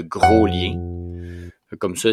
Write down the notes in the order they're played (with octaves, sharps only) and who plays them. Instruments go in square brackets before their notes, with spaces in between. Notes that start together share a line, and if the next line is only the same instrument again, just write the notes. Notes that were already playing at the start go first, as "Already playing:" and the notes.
[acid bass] F2 [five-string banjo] F#5